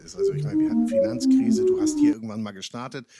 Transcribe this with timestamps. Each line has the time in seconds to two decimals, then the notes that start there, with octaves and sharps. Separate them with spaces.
0.18 G4
0.30 D3
0.51 D#4
0.70 A#3
0.91 C#5
1.03 E4
1.20 C4
1.41 A3
1.54 F#4
1.79 D#4
1.95 D4